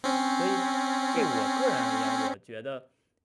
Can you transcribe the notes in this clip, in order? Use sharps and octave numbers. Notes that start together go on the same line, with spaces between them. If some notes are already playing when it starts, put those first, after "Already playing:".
C4 C#4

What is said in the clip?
所以就我个人而言，我觉得